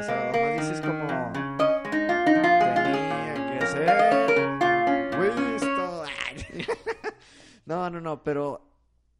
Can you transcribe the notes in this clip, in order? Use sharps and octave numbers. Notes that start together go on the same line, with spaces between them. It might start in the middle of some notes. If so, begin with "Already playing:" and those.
Already playing: G#3
A#3
A#3
D#3
D#3
F2
C#3
C#4 D#5
G#3
D#4
A#2 F4
D#4
F3
F4
G#3 G#4
F4
C#4
G#4
A#2
C#4
F2 A#4
F2 F5
D#5
C#4 C#5
A#4
C#3
A#2 F4
C#4
A#2
C#4
C#4 C#5